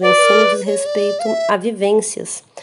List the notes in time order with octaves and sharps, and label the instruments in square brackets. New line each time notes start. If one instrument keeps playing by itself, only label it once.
[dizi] B4 [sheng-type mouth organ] D5
[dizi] B4
A#4
B4
C#5
D5
F5
E5